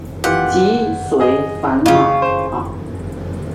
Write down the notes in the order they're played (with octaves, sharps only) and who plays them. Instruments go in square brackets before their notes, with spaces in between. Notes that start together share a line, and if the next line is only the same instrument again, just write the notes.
[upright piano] E3 F4 G4 [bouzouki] F#5
[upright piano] G#4 D#5
[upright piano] A1 [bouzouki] C#3 F4
[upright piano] C5